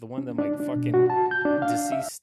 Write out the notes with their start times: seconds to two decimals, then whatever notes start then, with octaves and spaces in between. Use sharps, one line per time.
0.18 C#4
0.38 D4
0.60 D4
0.76 B2
0.94 F#4
1.10 A5
1.31 G6
1.45 D4
1.62 F5
1.92 E5